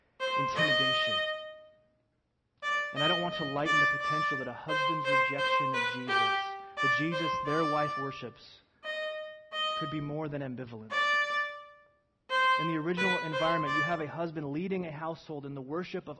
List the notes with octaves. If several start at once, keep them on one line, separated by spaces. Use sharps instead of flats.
C5
D#5
D5
D#5
D#5
D5
D5
C5
C5
C5
B4
G4
D5
C5
D5
D#5
D#5
D5
C5
B4
C5
D5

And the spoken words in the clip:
intimidation. And I don't want to lighten the potential that a husband's rejection of Jesus, the Jesus their wife worships, could be more than ambivalence. In the original environment, you have a husband leading a household in the worship of